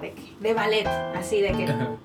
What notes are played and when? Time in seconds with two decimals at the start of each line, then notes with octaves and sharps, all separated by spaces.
0.57 F3
0.85 E2 E3 C5 G5
1.49 A#2 D#3 A4